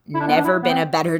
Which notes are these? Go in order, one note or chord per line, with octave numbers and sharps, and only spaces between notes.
E4
D4
B3
D4
E4
B3
C4